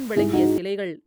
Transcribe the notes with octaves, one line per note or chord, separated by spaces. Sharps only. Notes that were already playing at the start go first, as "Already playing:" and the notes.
G#2 E4 G#4
D#4 F#4